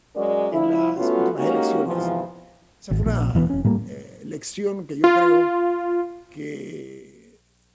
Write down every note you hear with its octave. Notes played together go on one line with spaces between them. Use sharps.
F#3 G#3 C#4 A#4 D5
F3 E4
A3 B3 C#4 F4 F#4
G#3 A#3 C#4 D#4 F#4 G4
E2 G#2 C3 E3 F3
G#1
A#1
E1 E3 G#3 B3
F1 C#4
A2 G3 A#3
F4